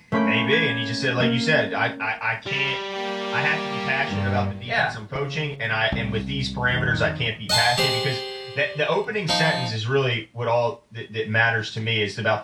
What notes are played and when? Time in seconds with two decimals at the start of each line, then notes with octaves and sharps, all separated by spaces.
0.12 A3 A#3 C#4 B5 D6 G6
0.53 G#6
1.20 A#3
2.46 G3
2.93 A#3 G4
4.08 G2
5.15 C#3
5.92 C2
6.64 F2 D#3
7.49 D#5 F#5 G#5 A5 C6
7.78 G4 G#4 C5
9.29 F3 D#4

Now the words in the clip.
Maybe, and he just said, like you said, I, I, I can't. I have to be passionate about the defense Yeah. I'm coaching, and I and with these parameters, I can't be passionate because that the opening sentence is really what all that, that matters to me is about